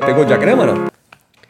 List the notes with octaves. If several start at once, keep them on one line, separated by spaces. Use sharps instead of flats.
C#3 C#5
G#3
F3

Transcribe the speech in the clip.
Pegou o diagrama não?